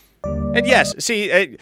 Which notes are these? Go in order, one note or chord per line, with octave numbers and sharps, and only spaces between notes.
D#2 D3 G3 A#3 D5
D#5